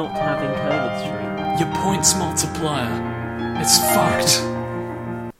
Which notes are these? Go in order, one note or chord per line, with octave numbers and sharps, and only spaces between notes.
G2 G5
D#5
D#3 D5
G2 C5
G2 D#5
G2 F5
G2
D#3
G2
D#3 G5
D#3
F2 A#5
D#3
F2
D#3
F2
F2
A#2
F3
A#2
A#2
A#2 G#5
F3 G5
F3 G5
D#5
A#2 F5
D5
F3 C5
A#2
A#2
A#2
F3
A#2
F3